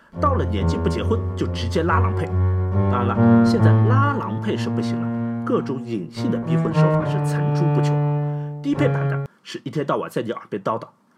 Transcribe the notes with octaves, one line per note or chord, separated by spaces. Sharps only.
F2
E2
F#2
F2
F#2
F#2
G2
A#2
A2
A2
A#2
A#2
E3
D#3
D3
C#3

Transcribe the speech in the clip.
到了年纪不结婚，就直接拉郎配。当然了，现在拉郎配是不行了，各种隐性的逼婚手法是层出不穷。低配版的是一天到晚在你耳边叨叨，